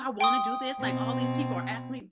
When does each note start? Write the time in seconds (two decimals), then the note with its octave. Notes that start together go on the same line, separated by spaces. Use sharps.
0.20 G5 C6 D#6
0.79 B2 C4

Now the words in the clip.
I want to do this? Like all these people are asking me